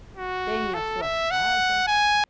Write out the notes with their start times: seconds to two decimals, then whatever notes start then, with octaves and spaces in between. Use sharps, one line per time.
0.17 F#4
0.74 A4
1.02 E5
1.31 F#5
1.88 G#5